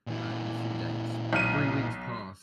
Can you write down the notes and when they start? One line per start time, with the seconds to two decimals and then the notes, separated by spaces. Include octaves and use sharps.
0.07 A#2 E3
1.33 B1 F6 D#7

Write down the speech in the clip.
uh, in a few days." Three weeks pass.